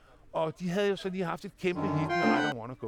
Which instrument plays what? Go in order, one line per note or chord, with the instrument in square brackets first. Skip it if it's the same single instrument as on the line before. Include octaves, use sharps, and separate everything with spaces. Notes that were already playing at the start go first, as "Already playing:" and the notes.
[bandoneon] F#2 D3 D#3
F4 G5 C6
[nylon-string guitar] A3 C4 D4
[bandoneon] F#5 B5 G6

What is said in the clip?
Og de havde jo så lige haft et kæmpe hit med I Don't Wanna Go,